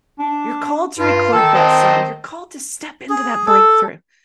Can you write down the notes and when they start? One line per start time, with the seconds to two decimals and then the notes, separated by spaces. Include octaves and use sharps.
0.19 D4
0.99 G2 F4
1.33 D#3 A5 E6
1.55 C4 D#5 A5
3.10 G#4
3.46 A4